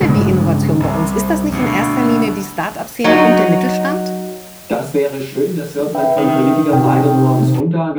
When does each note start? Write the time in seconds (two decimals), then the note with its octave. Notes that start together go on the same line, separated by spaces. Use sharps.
0.01 G2 C#3 G#3 A3
0.80 C2
1.51 D2 B2
3.04 F#3 D#4 F#4
5.94 B4 E5 G5
6.18 D#3
6.73 C3 G5